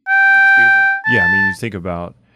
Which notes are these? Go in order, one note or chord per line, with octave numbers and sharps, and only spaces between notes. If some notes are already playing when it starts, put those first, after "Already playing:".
G5
A5